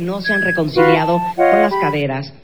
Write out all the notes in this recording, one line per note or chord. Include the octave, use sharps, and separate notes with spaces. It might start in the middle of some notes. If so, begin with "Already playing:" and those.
G#6
F4 F#4 B4 F5
A5
F4 C#5 D#5 F#5
G4 B5